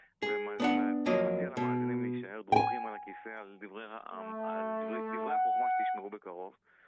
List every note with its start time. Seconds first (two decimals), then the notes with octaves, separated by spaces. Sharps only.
0.22 G#4
0.60 B3 D4 F#5
1.06 F2 F#3 A#3 D#5
1.57 B2
2.52 G5 G#5
4.14 A3
5.29 F#5